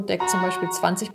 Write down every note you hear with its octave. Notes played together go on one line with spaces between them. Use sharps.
F#4 A#5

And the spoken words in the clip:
deckt zum Beispiel 20